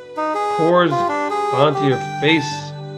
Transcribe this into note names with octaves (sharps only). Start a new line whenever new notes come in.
D#4
G#4
F4
D4
G#4
G4
G5
A5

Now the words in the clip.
pours onto your face,